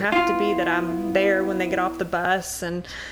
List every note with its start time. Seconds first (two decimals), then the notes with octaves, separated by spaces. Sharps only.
0.12 B3 E4 F4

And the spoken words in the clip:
have to be that I'm there when they get off the bus and